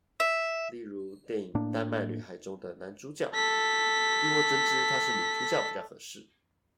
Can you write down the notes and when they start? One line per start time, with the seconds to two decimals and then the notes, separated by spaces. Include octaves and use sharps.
0.20 E5
1.55 A2 A#3 D4
3.35 A4 B6